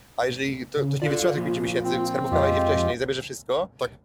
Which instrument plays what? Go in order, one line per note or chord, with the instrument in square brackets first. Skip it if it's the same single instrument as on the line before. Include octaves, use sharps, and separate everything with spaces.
[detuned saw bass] C#3
[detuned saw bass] F4 [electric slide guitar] A4 D5
[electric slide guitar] A#2 F3
[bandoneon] C4
[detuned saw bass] F2 [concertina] G#3 F4 G4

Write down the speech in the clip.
A jeżeli to, ktoś nie wytrzyma tych 5 miesięcy, skarbówka wejdzie wcześniej, zabierze wszystko, Tak,